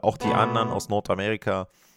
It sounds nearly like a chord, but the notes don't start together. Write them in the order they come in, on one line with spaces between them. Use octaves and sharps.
B3 A3 B2